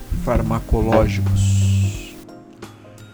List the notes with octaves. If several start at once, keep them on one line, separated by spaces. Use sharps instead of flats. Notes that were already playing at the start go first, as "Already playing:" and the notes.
F3
D#3
G2
G#2
G2